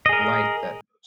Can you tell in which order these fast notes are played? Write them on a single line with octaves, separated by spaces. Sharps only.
D#5 G#4 A#4